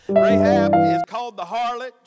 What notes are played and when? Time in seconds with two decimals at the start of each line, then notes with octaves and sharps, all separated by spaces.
0.09 G3
0.16 E5
0.30 G2
0.40 E5
0.45 D5
0.52 E3
0.73 E3 F5